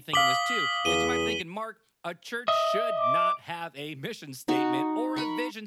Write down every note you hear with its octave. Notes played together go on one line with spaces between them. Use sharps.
F5 D6 D#6 B6 F#7 G7
E2 D#7 G7
D#5 E5
D6
D#4 F#4 C#6
A#4 B5 C#6